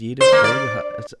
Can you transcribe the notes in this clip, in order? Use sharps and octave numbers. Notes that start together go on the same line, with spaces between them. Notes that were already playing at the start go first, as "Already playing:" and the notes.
C5
A#3
D5